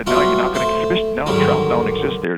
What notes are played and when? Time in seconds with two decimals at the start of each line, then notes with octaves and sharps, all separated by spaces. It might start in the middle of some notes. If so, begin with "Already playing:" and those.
0.06 F#3 G3 B3 C#4 E4 F4
0.54 A3 A4 C5
1.26 G#2 D3 D#3 F#3 G3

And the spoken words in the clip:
No, you're not going to fish. No, trout don't exist there.